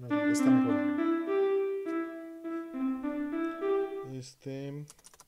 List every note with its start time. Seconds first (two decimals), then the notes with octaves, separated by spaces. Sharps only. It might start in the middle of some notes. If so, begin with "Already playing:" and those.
0.11 D4
0.39 C4
0.69 D4
0.98 E4
1.28 G4
1.86 E4
2.45 E4
2.74 C4
3.03 D4
3.33 E4
3.62 G4